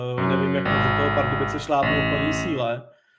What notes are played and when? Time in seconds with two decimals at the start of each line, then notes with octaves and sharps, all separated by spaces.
0.18 F#2
0.65 G#1
1.82 A1